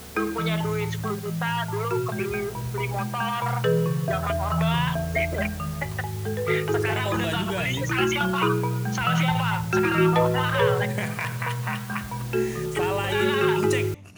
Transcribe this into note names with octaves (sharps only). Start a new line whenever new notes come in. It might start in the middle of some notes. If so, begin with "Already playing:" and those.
G#3 E4
E3
A2
A2
G#3
E3
A2
A2
B2 F#4
G#3
G#3
B2
B2
G#3
G#3
B2
E3 G#4 B4
C#3
E2
E2
E3
C#3
E2
E2
G#3
D#3
G#2
G#2
G#3 A4
B4
D#3 F#4 A4
G#2 E4 G#4
G#2
A3 E4
F#3
B2
B2
E4
A3 F#4
F#3
B2 E4 G#4
B2
G#3
E3
A2
A2
G#3 F#4
E4
E3 F#4
A2 B4 D#5
A2
C#5
B2 G#4 B4
G#3
G#3
B2
B2
G#3
G#3
B2
A3 F#4 A4
D#3
G#2 E4 G#4
G#2
G#4
A3 F#4
G#4
D#3 F#4
F#4
G#2 E4 G#4